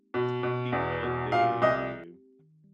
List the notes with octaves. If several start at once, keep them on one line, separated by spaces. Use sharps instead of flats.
B2
B2
E2
B2
A#2 F5
C2 D#5